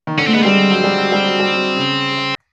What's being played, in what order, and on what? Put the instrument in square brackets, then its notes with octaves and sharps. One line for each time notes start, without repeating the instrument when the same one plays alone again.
[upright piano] D#3
[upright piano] D3 [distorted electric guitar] C#4
[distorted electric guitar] C4
[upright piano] G#3 [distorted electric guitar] B3
[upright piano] G3 [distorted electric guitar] C4
[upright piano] F#3
G3
F#3
G3
F#3
G3
F#3
C#3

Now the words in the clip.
でうん。最近流行ると来るっていうんだったら、